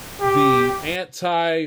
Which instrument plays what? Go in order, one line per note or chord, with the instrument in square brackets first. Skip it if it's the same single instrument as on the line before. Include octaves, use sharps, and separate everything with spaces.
[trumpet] G4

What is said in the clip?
the anti